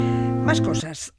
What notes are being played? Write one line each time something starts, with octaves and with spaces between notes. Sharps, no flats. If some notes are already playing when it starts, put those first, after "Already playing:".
Already playing: A#2 C4
A2